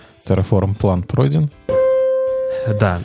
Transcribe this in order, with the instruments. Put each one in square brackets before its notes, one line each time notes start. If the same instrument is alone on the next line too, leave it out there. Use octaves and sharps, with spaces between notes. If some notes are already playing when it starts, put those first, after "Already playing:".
[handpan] C5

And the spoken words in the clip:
Terraform план пройден. Да.